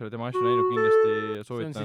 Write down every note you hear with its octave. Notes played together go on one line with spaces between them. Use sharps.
F#4
A4